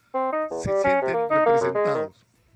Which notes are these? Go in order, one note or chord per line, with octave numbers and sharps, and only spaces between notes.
C4
D#4
E2
G3
C#4
C3
A#3
D#4
A#3
F#2
G#3
D#3